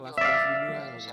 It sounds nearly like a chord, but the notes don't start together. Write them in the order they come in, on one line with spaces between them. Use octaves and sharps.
E5 D5 F5